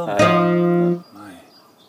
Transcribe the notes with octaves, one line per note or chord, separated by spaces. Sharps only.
F3 D#4